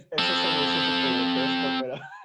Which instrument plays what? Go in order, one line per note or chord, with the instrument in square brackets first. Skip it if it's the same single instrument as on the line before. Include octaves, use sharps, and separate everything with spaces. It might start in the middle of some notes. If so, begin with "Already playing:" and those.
[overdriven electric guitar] C4 A4